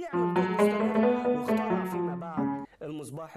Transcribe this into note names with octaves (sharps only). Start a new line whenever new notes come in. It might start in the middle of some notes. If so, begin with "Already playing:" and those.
F3
F#3
G#3
A3
A3
B3
B3
A3
F#3
F3
C#3